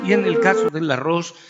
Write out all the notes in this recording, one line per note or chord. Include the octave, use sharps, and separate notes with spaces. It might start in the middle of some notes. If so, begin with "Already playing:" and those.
Already playing: A#3 C4
A#4
A4
A#4
A4